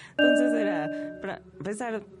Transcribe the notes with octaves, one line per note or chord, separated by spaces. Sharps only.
D4 D5 D#5 G6 F7